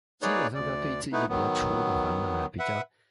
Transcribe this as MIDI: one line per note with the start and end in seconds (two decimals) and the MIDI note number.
0.22 0.47 58
0.22 0.47 63
0.22 0.47 68
0.22 0.47 71
0.22 0.47 73
0.22 0.47 74
0.54 1.01 38
0.54 1.01 74
1.12 1.26 57
1.12 1.26 59
1.12 1.26 63
1.12 1.26 64
1.12 1.26 71
1.29 2.46 51
1.29 2.46 54
1.29 2.46 59
2.59 2.81 71
2.59 2.81 76
2.59 2.81 78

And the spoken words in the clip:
基本上它对治一些比较粗的烦恼了，比较